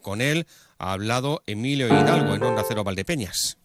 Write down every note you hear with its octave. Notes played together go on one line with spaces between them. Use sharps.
D3 A3 A#3 F4 G#4
G4 A4 C5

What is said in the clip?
Con él ha hablado Emilio Hidalgo en Onda Cero Valdepeñas.